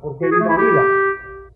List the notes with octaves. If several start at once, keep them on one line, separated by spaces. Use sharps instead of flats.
F#4
G#4
A3
E4
G4